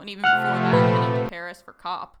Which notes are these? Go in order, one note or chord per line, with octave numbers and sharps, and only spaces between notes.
C3 F3 A3 F#5 F6 F#6
A#2 B4 B5